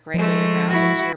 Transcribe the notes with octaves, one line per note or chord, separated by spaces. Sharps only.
F3 G#3 A3
E4 F#4